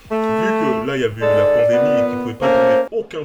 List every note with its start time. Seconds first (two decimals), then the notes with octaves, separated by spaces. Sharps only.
0.09 A3
1.22 G#2 G#3 A4 D5
1.72 A#2 B3
2.41 A3 A#3 C#4 C5